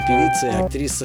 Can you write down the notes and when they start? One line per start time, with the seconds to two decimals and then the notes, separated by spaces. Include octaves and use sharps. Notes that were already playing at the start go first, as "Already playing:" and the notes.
Already playing: G5
0.09 B2
0.48 F#3